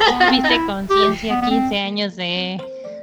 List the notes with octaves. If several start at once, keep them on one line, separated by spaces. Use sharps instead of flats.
B3
C4
E4
G4
B3
B3
C4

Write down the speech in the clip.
tuviste conciencia 15 años de